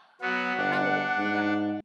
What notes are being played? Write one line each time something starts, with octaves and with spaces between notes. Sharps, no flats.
F#3 B3 F#5
G1 D4
G#2